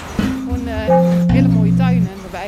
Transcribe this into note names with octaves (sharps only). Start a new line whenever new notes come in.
G#3 A#3 C4
D#2
F3 C5 G#5
B1 B3 C#4